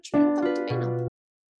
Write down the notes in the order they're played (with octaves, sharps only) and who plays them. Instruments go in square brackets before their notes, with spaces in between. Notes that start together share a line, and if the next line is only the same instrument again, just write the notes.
[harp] B3 [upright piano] D4
[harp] F4 B4
B2